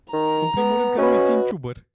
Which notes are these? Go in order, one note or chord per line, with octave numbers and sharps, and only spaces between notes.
D#3 A#5
B3
C#4 F#4 B4 D#5